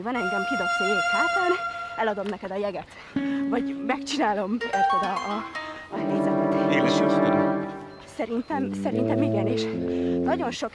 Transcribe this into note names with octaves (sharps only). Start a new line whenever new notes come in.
F5 F6
C#4
A#4
G5
C#6
B3
C6
E4
D#4
D3 D#3 G3 C#4 E4
G2
A2
F2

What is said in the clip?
van, engem kidobsz a jég hátán, eladom neked a jeget. Vagy megcsinálom, érted, a, a, a helyzetet. És- Éles ösztön? Szerintem, szerintem igen, és nagyon sok